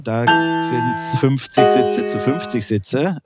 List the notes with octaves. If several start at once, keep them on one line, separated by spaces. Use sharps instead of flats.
E3 A5 G6 F7
G#3 F#4 D#5 F#7